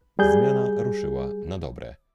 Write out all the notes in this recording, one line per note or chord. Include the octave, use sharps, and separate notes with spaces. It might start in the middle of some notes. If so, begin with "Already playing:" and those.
G3 G#4 G6